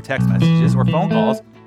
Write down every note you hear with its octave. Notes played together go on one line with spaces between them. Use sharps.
B1
E3
B1
E3
A3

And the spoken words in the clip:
text messages or phone calls